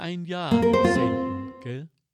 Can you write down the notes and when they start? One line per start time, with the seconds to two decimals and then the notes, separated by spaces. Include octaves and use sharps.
0.51 A#3
0.62 A#4
0.73 C5
0.84 F4
0.96 C4